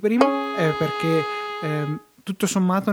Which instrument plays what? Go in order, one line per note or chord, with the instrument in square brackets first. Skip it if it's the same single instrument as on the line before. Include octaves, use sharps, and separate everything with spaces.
[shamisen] C#4 [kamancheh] G#4